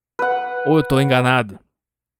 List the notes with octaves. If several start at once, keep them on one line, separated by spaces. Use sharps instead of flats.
B4 F#5